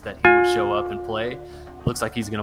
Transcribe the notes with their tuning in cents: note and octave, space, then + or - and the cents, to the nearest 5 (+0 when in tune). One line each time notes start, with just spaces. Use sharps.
F4 +30 G#5 +0